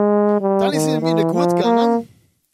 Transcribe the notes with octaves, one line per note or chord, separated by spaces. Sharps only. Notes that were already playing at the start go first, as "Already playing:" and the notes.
Already playing: G#3
G3
D#3
E3
F3
A#3